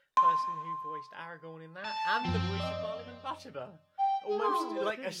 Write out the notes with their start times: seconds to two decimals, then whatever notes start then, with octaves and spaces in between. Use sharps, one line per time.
0.17 C6
1.85 A5
2.25 F#2 F3 C4
2.60 D5 D#5
3.98 G5
4.28 G#4
4.43 C6
4.58 E4
4.75 C5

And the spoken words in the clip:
person who voiced Aragorn in that, and the voice of Barliman Butterbur, almost Oh, like goodness.